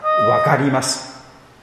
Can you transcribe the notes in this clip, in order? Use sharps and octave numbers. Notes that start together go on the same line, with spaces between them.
D#5